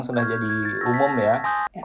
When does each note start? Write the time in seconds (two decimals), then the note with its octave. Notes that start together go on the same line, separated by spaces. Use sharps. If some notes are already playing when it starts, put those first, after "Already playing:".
0.13 G6
0.18 C#6 F6 G#6
0.34 G6
0.50 G#6
0.65 A6
0.81 A5 C#6 E6 A#6
0.94 B6
1.07 A#6
1.44 G#5 C6 D#6 G6 A#6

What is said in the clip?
sudah jadi umum ya, ya.